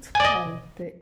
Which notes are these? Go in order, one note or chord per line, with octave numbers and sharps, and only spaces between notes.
D5 D#5 G#5